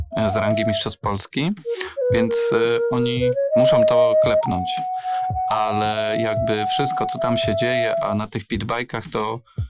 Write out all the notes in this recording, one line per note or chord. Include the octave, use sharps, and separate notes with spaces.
E5
F#5
E5
D#5
E5
A#4
F#4
C#5
B4
A#4
B4
C#5
D#5
A#5
F#5
F#5
F#5
A#5
F#5
E5
F#5
E5
F#5
E5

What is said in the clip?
z rangi Mistrzostw Polski, więc oni muszą to klepnąć. Ale jakby wszystko, co tam się dzieje, a na tych pitbajkach to